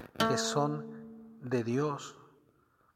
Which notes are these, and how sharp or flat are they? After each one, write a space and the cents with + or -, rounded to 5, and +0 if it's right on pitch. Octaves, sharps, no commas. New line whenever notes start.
A3 +40